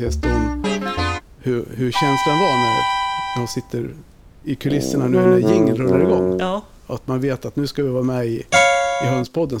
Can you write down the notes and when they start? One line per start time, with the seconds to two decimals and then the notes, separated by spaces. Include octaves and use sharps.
0.07 D2
0.23 B1 D4
0.64 C3 G3 G4 G#4
0.81 C4 F4
0.97 F2 B3 D4 F4
1.93 G5 B5
4.64 C2
5.11 F#3
5.42 A2
5.85 F#2
8.53 C#5 F5 B5 C#6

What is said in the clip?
gäst hon, hur, hur känslan var när, hon sitter i kulisserna nu när jingeln rullar igång. Ja, Att man vet att nu ska vi vara med i, i Hönspodden